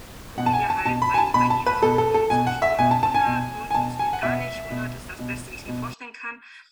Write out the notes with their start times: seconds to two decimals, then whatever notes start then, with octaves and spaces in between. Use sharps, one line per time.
0.37 B2 F#5
0.46 A5
0.53 G#5
0.70 A5
0.86 B2 A5
1.02 B5
1.14 G#5
1.18 A5
1.34 B2 B5
1.50 A5
1.66 B4
1.82 B2 A4
1.98 A4
2.14 A4
2.30 B2 G#5
2.47 F#5
2.62 E5
2.78 B2 G#5
2.91 A5
3.03 A5
3.15 G#5
3.26 B2
3.71 G#5
3.74 B2 A5
3.99 G#5
4.13 F#5
4.23 B2 E5
4.71 B2
5.19 B2
5.68 B2